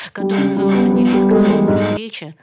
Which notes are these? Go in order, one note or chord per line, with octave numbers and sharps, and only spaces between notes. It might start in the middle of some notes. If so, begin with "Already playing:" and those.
G3
C#3
G3
B3
B3
G3
G#3
G#3
G#2